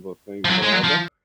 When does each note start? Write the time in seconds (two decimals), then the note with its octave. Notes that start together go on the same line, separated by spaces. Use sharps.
0.45 F3
0.50 F#3
0.63 G#3
0.72 F#3
0.84 F3